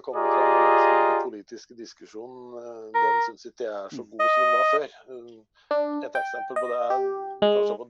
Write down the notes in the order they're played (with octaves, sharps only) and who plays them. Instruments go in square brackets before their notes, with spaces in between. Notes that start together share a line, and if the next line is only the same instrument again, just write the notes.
[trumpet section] F4 G4 G#4 D5 D#5 A#5
[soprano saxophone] A#4
[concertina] D#5
[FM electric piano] D4
G5
D#5
G4
G#3